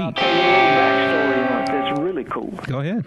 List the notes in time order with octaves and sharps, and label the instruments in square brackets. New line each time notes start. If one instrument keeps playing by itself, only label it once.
[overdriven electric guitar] C#4 G4 [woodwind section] C5 E5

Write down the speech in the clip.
I'll tell you a little backstory on it that's really cool. Go ahead.